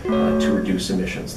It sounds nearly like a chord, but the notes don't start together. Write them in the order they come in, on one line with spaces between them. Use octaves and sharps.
F#4 A3 C#5